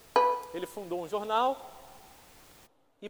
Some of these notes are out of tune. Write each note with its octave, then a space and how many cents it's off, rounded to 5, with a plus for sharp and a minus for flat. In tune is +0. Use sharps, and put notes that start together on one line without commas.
B4 -5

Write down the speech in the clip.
Ele fundou um jornal e